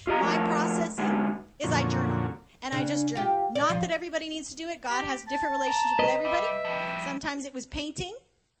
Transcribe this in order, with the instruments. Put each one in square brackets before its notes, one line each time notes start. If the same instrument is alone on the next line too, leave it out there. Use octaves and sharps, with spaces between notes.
[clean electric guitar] F4 G4 D#5 A#5
F3 A3 F4 A4 A#4 C#5
D3 G3 G#3 B3 D#4
[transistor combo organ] F2 A#2 D3 F#3 C#4
[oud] C#3 D4
F4 G4
D5
F3
[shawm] G4
A5
[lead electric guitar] G5 A#5
[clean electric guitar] B4 D#5
[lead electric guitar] G3 [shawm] E5
[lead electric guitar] F3 G3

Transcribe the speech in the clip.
My processing is I journal. And I just journal. Not that everybody needs to do it. God has a different relationship with everybody. Sometimes it was painting.